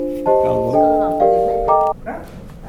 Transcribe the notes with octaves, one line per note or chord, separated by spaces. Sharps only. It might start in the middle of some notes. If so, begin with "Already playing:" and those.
Already playing: D4 F4 C5
G4 C5 D#5 A5
D4 A4 D#5 G5
G4 A#4 D5 F5
A4 D#5 G5 A#5 D6